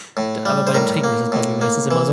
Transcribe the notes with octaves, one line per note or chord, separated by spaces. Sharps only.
A2
G3
C5
A2 A#4
A#3
A2
A#3
E3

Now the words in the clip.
aber bei dem Trinken ist das bei mir meistens immer so.